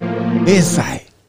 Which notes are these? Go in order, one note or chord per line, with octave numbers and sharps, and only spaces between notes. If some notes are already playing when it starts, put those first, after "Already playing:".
Already playing: A2 F3 A#3
A2 F3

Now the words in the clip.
insight.